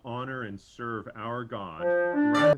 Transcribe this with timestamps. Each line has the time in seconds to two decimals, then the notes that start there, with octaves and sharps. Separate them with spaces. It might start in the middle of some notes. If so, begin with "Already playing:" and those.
1.78 F3
2.14 D4
2.35 D#2 D5